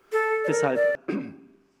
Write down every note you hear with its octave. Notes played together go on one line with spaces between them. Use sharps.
A4
D5
A#4
D5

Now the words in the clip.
Deshalb,